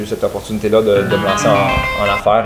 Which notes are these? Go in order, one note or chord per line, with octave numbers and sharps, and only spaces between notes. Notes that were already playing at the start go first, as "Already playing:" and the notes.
B1
E3
G#3
D3
C3
C5
C5
C5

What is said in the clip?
eu cette opportunité-là de, de me lancer en, en affaires